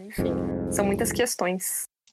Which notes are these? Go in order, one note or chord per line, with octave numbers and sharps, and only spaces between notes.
C2 F2 G#2